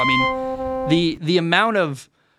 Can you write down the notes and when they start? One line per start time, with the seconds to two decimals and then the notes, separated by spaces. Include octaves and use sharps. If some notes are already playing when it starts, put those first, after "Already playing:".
Already playing: C6
0.19 C4
0.57 C4